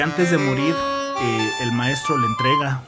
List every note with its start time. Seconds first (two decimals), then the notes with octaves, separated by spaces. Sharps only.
0.02 D3
0.18 C4
0.36 G3
0.57 C#4
1.15 G4
1.39 A5
1.80 A5
2.04 D6
2.38 C6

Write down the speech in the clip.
antes de morir, eh, el maestro le entrega